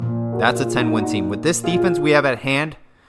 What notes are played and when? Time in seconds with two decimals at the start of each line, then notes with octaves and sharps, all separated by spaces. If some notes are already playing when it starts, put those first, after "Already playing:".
Already playing: A#2 F3
0.33 F#4 A#4
0.55 F4 G#4
0.76 D#4 F#4
0.98 D#4 F#4
1.64 F4 G#4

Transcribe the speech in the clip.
That's a 10 win team. With this defense we have at hand,